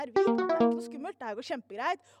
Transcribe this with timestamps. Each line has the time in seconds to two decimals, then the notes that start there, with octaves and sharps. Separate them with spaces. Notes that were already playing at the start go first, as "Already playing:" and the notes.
0.16 G4
0.27 A#3
0.38 F#4
0.49 E4
0.60 A#3